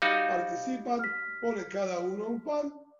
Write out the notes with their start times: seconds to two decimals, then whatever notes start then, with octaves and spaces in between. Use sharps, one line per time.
0.02 G3 D#4 F#4 F5
0.99 F6 B6